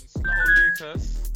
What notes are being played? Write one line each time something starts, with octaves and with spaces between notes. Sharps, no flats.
G6
A6
F#6
G#6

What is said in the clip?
it's Lotto Lucas.